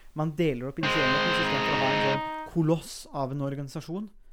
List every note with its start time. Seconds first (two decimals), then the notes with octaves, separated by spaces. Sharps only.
0.83 G#3 C4 C5
1.45 D#4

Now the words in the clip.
man deler opp i disse enhetene. Så istedenfor å ha en sånn koloss av en organisasjon,